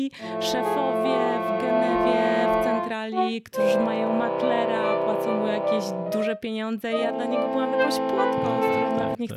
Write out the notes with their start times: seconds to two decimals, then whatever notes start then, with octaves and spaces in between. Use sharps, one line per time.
0.20 A2 F3 A3
0.62 G#4
1.04 G4
1.87 F4
2.71 F4
3.13 F#4
3.55 C3 E3 G3 C5
4.39 D5
4.81 D5
5.22 D5
5.64 D5
6.06 D#5
6.90 E3 A3 C4 D#5
7.32 D5
7.74 C5
8.16 B4
8.57 A4